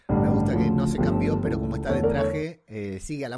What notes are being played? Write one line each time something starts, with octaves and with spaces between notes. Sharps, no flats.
A1 G2 D3 G3
D2 C#3 F3
G1 G2 F3 A3
C#2 C#3 E3 A3
E2 D3 A3 A4 C#5
A#4 D5
A4 C#5